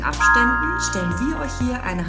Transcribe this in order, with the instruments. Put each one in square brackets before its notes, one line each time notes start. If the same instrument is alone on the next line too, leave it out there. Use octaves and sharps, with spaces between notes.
[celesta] A#5 C6 D#6 F6 G#6